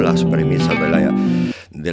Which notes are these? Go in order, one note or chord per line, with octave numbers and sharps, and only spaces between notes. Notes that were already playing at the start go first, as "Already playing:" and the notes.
Already playing: E2 C3 G3 B3
F3
C3 E3 G3 B3
D3
B2 E3
A3
G3
G3 B3 D4 F4
G3
B2 F3